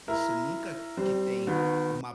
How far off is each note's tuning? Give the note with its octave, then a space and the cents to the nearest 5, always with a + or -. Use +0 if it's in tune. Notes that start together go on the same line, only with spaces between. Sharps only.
E4 +15 A#4 +0
G3 -25 C4 -5
D#3 -20 B3 +10 F#4 -40